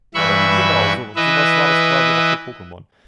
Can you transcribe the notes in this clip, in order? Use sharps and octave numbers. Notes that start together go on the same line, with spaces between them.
G2 E3 E5 B5 C#6
E3 B4 D#5 E5